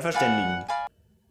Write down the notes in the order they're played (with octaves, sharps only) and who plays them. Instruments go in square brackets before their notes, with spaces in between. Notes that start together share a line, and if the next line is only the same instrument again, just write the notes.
[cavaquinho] D5 F5 G#5 B5 [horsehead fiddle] F#5
[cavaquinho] D5 F5 G#5 B5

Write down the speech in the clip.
verständigen.